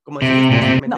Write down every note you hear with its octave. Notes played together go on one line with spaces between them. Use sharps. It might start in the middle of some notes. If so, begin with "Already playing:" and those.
C3
A#2
C3